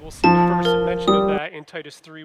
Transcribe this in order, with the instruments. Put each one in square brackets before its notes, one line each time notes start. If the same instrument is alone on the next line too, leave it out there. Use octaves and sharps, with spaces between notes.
[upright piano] F3 [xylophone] A5
[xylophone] A#4
[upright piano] G3 [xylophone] D#6